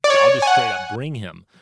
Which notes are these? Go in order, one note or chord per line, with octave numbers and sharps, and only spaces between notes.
D5
C#5
G#5
F#5